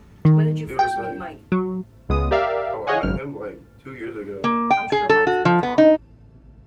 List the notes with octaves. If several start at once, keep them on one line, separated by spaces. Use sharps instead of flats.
D#3
G5
F#3
C#2 G#3 B3 D#6
G4 A#4 D5 E5 F5
G#4 C#5 D#5 F5 F#5 G#5
G#1 F#2 C#3 F6
A#3
G5
G#4
A4
F#4
F3
B3
D#4